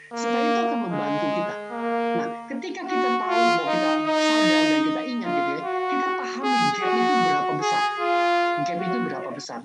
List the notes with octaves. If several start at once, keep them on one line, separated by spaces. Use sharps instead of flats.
A#3
G#3
A#3
F#4
F4
D#4
D#4
F4
F#4
G#4
F#4
G#4
F4
F#4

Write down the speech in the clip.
Supaya itu akan membantu kita. Nah, ketika kita tahu bahwa kita sadar dan kita ingat gitu ya, kita pahami gap itu berapa besar. Gap itu berapa besar.